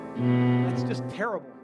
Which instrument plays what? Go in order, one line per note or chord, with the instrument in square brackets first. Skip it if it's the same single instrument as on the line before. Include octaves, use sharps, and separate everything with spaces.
[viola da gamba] B2